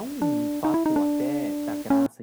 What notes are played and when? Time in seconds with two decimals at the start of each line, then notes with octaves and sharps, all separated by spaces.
0.22 D4
0.65 D#4
0.74 E4
0.86 D#4
0.96 D4
1.90 C#4